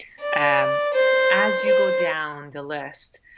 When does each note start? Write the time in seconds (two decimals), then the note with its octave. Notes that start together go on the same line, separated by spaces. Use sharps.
0.21 D5
0.94 C5
1.67 C5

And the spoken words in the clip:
Um, as you go down the list